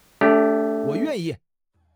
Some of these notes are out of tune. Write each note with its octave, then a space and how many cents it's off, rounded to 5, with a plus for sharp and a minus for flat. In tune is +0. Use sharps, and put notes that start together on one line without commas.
A3 +0 D4 -35 G4 +0